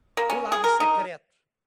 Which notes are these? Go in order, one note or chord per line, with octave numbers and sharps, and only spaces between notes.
A#3
C#4
G#4
A#4
D#4